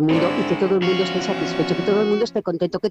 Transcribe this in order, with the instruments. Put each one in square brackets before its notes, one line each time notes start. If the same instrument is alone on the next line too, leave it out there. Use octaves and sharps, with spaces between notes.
[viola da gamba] G#2 D3 E4 [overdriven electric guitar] D#3 G#3 [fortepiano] C4 D4
[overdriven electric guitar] E2 F5 [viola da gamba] F3 C#4 [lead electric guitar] F#4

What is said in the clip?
mundo y que todo el mundo esté satisfecho, que todo el mundo esté contento, que